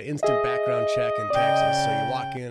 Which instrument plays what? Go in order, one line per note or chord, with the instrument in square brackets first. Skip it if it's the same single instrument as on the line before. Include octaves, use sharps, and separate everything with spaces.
[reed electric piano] G#4 E5 [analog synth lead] D#5
[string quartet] C#3 G5 [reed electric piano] D5